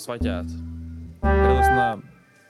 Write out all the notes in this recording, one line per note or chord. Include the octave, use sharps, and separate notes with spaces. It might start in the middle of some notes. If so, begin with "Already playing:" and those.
E2
D2 G3 G4
G5